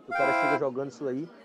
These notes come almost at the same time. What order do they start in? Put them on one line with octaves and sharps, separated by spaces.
F5 G5 C5 E4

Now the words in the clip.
O cara chega jogando isso aí,